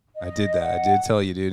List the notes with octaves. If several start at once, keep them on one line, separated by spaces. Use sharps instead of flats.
D#5
F#5